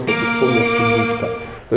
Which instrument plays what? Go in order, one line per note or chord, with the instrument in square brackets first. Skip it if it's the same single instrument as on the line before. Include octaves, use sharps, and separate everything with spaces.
[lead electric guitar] A#3 [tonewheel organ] D6